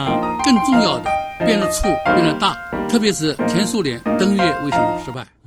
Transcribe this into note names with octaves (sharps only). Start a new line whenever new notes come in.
F3 A#3 D#4 G5 C6
A#5 D#6
G5 C6
G5 C6
F3 D#4 F5 A#5
D#5 G5
F3 D#4
D#5
D#5 G5
D#3 G3 A#3 D#4 C5 F5
D#3 G3 A#3
A#2 F3 A#3 D#4 C5
A#2 A#3 D#4 D#5
C5 F5
F3 D#4 F5 A#5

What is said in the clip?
啊，更重要的，变得粗，变得大。特别是前苏联登月为什么失败，